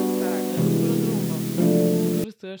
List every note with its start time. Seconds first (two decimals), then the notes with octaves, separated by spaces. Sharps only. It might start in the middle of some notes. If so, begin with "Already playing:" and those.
Already playing: G3 B3 D4 F#4
0.57 C3 E3 G#3
1.58 F3 A3 D4